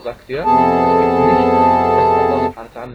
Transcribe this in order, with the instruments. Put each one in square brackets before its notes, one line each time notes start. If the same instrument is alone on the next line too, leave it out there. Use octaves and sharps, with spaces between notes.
[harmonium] F2 C3 B3 G#4 A4 A5